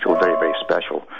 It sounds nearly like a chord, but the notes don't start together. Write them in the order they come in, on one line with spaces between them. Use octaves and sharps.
D#5 E5 C#5 C#6 C6